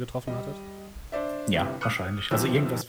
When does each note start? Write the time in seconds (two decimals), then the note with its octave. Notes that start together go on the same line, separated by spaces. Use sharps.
0.27 G3 D#5
1.12 D4 C5 D5 E5
1.55 G1 C2 C3
1.81 D6 D#6 F6 F#6 C#7
2.31 G1 F2 C3 D#3 C4 E6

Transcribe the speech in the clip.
getroffen hattet. Ja, wahrscheinlich. Also irgendwas,